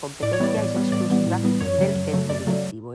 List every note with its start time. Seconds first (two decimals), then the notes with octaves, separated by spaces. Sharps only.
0.23 A2 D5
0.33 C#5
0.40 E3 G3 B3 D5
0.57 A2
0.75 E3 G3 B3
0.92 A2 D5
1.10 E3 G3 B3
1.27 A2
1.43 E3 G3 B3
1.60 F#2 C#5
1.78 C#3 F#3 A3
1.95 F#2
2.13 C#3 F#3 A3
2.30 F#2 D5
2.47 C#3 F#3 A3